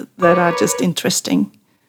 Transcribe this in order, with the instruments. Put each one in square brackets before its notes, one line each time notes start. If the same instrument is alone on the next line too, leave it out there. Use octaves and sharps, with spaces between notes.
[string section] A#4 B4 C#5 [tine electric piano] D6